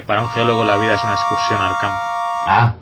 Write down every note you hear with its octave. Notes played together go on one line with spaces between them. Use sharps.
F5 A#5 C#6 D6